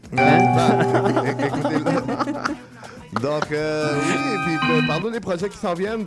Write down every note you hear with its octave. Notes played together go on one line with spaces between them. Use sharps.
B2 C#4 G4 F#5 G5
C#3 E4 G5 D#6
D#3 B3 C6 G6